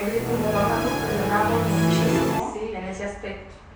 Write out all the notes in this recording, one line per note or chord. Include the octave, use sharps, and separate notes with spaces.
E2 B2
A2 E3 G#5
F#2 D3 G#5
A2 E3
G2 E3
A2 E3 G#5
F2 C#3 E3 A5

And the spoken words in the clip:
Porque como mamá nos presionamos muchísimo en ese aspecto.